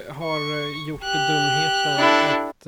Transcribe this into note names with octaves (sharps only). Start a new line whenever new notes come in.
C#6
G4 F#6
D4 E4 A4